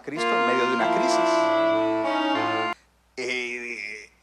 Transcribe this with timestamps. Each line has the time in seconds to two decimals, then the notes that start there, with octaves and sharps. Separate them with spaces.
0.17 A#3 F4
0.47 A#3
0.79 F3 E4
1.10 D4
1.41 A2
1.73 A2
2.04 C#4 D#4
2.34 A2 F4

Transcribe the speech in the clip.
Cristo en medio de una crisis. Y